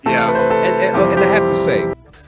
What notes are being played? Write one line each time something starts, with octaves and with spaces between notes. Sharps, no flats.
C3 E3 A3 C4 A4
A4
B4
C5
B4
A4
F2 C3 E3 G3 C4 G4
G4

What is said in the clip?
Yeah, and and, uh, and I have to say,